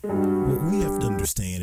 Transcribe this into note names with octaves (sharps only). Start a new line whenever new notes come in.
G#3
G2 G3 F#4
G4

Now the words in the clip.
What we have to understand